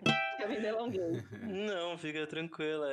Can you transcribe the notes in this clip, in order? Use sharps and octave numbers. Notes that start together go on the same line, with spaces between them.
E5 G5